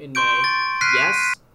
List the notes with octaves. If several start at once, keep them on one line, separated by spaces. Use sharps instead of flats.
C6 C#6 G6 D7
A6
F6 F#6 B6 C7 D#7